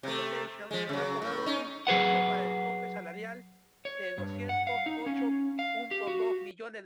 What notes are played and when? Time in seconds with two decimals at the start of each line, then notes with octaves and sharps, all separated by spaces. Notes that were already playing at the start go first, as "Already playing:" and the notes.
0.03 C3 A3
0.71 F3 G#3
0.89 C#3 F#3
1.22 A2
1.46 C#4 D#4
1.87 F#3 G#4 B4 F#5
3.85 C#5
4.18 G2
4.49 F#5
4.67 F5
4.86 D#4
5.06 C#4
5.59 F5
5.91 G4
6.07 F#4